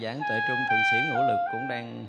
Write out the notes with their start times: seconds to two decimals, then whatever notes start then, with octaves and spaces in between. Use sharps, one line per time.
0.22 G#5
0.69 G5
1.15 F5
1.47 G5